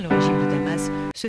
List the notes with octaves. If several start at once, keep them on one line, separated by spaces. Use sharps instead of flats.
D3 G3 B3